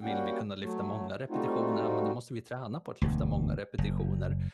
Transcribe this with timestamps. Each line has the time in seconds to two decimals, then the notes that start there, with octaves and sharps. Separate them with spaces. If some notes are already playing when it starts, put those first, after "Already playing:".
0.01 G3 A#3 C#4 F#4 F#5 G5
0.62 F#3 A3
1.30 G3 A3 C4 D#4 F4 F#4
3.02 E1 D2
3.78 F#1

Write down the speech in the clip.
Vill vi kunna lyfta många repetitioner, men då måste vi träna på att lyfta många repetitioner.